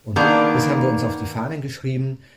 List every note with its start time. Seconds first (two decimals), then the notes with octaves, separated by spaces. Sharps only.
0.16 D#3 A#3 B3 D4 A#5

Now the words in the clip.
Und das haben wir uns auf die Fahnen geschrieben